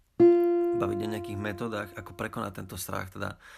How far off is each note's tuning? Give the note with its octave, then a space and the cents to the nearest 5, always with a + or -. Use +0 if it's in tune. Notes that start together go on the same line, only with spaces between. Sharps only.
F4 -15